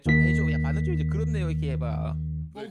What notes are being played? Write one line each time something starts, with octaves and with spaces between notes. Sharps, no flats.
D#2 D#3 B6